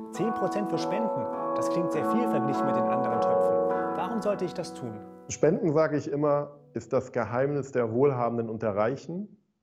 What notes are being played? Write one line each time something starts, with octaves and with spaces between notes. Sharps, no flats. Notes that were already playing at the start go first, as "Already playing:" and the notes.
Already playing: A3 E4
E3 B3 F#4 B4
C#3 E3 B3 A4
C#3 E3 C#4
A2 A3 F#4
F#3 A3 E4 B4
F#2 C#3 E3 B3
B2 B3 E4 B4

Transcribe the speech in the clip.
10% für Spenden, das klingt sehr viel verglichen mit den anderen Töpfen. Warum sollte ich das tun? Spenden, sage ich immer, ist das Geheimnis der Wohlhabenden und der Reichen.